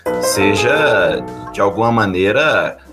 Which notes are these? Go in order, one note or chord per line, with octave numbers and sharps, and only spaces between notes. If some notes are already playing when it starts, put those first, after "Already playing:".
B1 B4
C5
A#4
B1 A4
G#4
B2 A4
B1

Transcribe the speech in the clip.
seja de alguma maneira